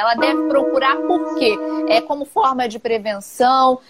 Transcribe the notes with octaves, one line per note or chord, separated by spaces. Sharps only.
D#4 E4 B4 D#5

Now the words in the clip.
Ela deve procurar por quê? É como forma de prevenção?